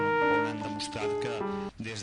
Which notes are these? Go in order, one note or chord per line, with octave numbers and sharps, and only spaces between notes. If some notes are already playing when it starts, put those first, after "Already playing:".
Already playing: D#3 A#4
D4
D4
G#4
G3